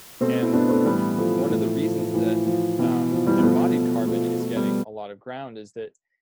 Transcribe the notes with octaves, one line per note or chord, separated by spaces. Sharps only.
B2 A3 C4
E4
B3 D4
A3 C4
A2 E3 G3 B3
F3 A3
A2 E3
F3
E3
A2 E3 F3
F3
B2 E3
F3
E3 G3
B3
B2 F3 A3
B2 F3 A3
F3 A3
G3 B3